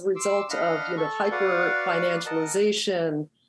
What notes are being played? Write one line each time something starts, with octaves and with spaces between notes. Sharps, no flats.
C6 D6 E6
D4 D#5 F5 F#5 B5 F6
A4 C#6
F#4 B4 D5 F5 F#5
A#4 D#5 F#5 A5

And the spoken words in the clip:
a result of, you know, hyper financialization,